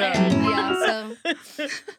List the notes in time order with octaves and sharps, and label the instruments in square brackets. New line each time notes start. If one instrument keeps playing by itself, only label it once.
[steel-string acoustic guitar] F#3 G3 A4 [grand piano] E4 G4
[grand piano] F#2 A2 E3 [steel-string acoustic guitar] C#4 E4
[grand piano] C6 E6
F#4 F6 F7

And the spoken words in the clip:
Yeah. and yeah, so